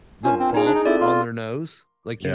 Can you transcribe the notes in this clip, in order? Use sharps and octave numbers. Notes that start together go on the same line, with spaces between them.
C#4 D4 F4 A#4
C4
C#4 D#4 G#4 C5
D4
D#4
C4 E4 F4 A4 D5
F4